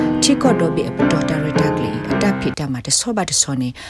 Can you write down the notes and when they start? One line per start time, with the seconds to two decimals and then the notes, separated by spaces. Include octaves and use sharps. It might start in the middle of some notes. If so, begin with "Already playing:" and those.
Already playing: F2 C3 D#3 B3 D#4
0.44 C3 F3 G#3
0.99 D2 C3 G3 D4
1.55 F2 D3 G#3 C4 D#4
2.10 C2 C3 G3